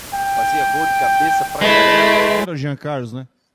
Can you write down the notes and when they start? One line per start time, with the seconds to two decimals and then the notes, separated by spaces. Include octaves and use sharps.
0.14 G5
1.61 G#3 A3 E4 B4